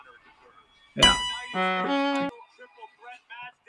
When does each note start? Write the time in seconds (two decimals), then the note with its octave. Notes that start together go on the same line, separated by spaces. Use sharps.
1.03 B5
1.55 F#3
1.87 C#4